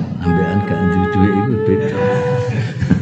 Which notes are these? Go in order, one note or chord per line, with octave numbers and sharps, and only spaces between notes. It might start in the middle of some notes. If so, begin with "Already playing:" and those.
G#4
G#4
A4
B4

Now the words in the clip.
ambekan gak duwe iku beda.